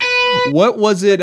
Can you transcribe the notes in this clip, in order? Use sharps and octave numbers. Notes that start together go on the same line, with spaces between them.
B4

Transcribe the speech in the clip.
what was it?